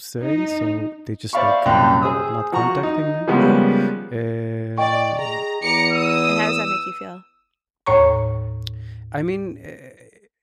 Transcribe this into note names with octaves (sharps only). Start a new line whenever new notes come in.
D#4
C5 D5 E5 F5 B5 C#6
C2 F#2 A#2 G5 C6 F#6
G#4 C5 D#6 E6
F3 F#4 A#5 C#6
D#4
C#3 F3 G3 G#3 A#3 B3
D5 D#5 G5 C#6
G#4 A#5
E2 A#5 D6 C#7
D#6 E6
D#2 A2 C#5 A#5 C#6